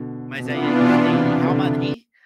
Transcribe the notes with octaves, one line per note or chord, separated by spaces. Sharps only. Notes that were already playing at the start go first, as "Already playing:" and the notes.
Already playing: B2 D3
B2
C3 E3 B3 D4 F4
B2
C3
C3
D3